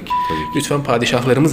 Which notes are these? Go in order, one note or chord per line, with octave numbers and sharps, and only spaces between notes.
B5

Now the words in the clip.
ki, tabii ki, tabii ki. Lütfen padişahlarımız